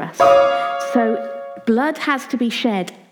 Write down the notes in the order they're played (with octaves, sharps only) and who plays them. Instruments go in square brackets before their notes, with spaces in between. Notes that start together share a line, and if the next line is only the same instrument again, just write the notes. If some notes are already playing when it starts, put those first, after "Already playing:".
[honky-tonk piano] C#5 F5 D6 D#6